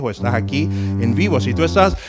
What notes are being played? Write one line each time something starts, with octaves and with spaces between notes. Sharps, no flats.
G2
G2
F2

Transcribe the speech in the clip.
o estás aquí en vivo, si tú estás